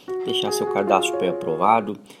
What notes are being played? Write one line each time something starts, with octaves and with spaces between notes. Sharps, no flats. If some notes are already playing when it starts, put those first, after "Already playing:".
F#4
F#4
G#4
F#4
F4
C#5